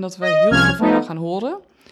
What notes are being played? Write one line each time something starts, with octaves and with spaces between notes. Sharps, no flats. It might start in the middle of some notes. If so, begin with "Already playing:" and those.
D#5
C2 F3 C#4 F6 G#6
A3 B3 D#4